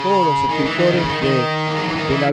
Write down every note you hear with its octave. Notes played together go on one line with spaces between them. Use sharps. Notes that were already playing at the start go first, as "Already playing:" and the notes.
Already playing: C#3
D#3
E3
D#3
C#3
D#3
D#3
A#3
G#3
F#3
E3
D#3
E3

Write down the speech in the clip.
todos los escritores de, de la